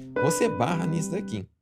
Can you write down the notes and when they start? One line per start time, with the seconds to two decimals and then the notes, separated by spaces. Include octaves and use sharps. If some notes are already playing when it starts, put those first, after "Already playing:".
Already playing: C3
0.16 D4 B4
0.44 D4
0.70 G3
0.96 G3